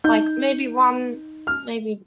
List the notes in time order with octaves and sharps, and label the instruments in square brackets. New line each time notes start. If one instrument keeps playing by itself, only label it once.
[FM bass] D#4 [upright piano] G6
[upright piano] F6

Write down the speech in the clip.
like maybe one maybe